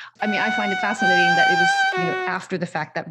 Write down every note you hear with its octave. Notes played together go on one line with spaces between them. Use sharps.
F#5
G5
F#4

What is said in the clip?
I mean, I find it fascinating that it was, you know, after the fact that